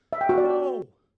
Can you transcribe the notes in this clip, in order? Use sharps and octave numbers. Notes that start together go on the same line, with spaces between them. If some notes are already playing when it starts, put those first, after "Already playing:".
E5
G5
F#4
D5